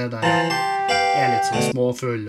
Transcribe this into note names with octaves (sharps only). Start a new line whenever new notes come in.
E3 F3 F4 A5 A#5
G4 A5 C6
B4 F5 G5
B2 D3 A3